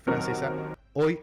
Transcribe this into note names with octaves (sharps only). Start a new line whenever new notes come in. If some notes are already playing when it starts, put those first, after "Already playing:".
D#2 D#3 F#3 C4 F#4 A#4